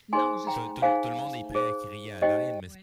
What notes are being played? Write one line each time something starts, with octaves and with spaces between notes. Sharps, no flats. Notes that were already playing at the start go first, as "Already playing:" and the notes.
D#4 G#4 C5 G#5 C6
G5 A#5
D#4 G#4 C5 F5 G#5
D#4 G#4 C5
D#4 G4 C5 D#5 G5